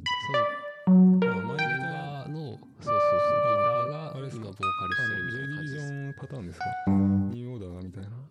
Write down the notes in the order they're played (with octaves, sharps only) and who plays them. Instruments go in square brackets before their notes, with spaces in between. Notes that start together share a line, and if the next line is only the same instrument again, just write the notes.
[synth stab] B5
D5
F#3
A#4
G5
[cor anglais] D5
[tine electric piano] D#6
G#6
F#5
G2